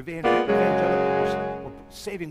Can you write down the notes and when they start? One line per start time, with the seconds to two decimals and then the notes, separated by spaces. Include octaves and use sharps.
0.24 G#3 A#3 B3 F4 D5
0.48 F#2 C#3 F#3 G#3